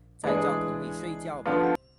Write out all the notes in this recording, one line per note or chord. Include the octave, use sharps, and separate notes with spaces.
E3 G#3 D4 G#4
D3 F3 B3 F4